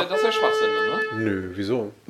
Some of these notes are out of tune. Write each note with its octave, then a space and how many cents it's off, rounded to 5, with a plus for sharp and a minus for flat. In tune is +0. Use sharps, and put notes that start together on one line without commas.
A4 -25